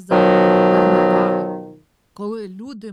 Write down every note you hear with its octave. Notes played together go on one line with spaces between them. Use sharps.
B2 D#3 F3 F#3